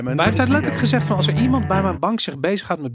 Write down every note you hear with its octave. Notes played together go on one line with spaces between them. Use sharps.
D3
G2 F3 A3
D3
G3 A#3
G2 E3
D3
G2 E3
D3
F2 E3 G3
D3
F2 D3 F3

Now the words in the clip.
Dimon. Maar hij heeft letterlijk gezegd van als er iemand bij mijn bank zich bezighoudt met